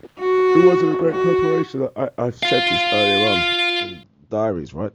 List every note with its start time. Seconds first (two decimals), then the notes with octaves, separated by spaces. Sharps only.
0.20 F#4
1.10 F#4
2.43 F4 F5